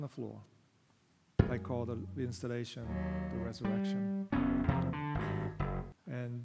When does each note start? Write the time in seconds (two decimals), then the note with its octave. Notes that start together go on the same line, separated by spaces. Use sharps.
1.39 F#2 G#3
2.84 D#2 F#3
3.65 G3
4.32 F#1 E2 B3 C#4
4.68 E2 C3 F3 A#3
4.93 D3
5.15 G#1 G2
5.59 F#1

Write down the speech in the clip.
the floor. I call the installation the resurrection. And